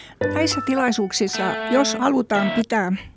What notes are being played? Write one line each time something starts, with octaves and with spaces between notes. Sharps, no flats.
G2 B4 A6
E6
F#5
A3
D#2 E5